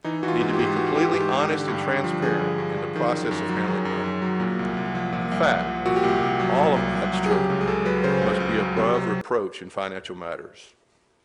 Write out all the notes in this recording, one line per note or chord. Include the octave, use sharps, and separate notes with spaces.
E3 D#4
E3 F#4
F4
G#2
G4
G#2
E3 F#4
E3 G4
G#2 G4
G#2 G4
D3 G4
G2
G4
G2
F3
D3 G#4
G2
G2
F3
D#3
F#2
F#2
F#3
D#3 G#4
F#2
F#2
F#3
A#2
C2
C2
F3
A#2
C2
C2
F3
A#2 F#4
G4
C2 F#4
C2
F#3
A#2
C2
C2
F#3
G#4
C#3 G4
C#2
G#4
C#2 A4
F#3 B4
C#3 C5
C#2
C#2
F#3
C3
F#3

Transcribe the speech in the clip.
need to be completely honest and transparent in the process of handling money. In fact, all of God's children must be above reproach in financial matters.